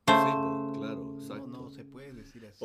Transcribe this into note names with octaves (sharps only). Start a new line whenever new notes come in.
C#3 A3 C5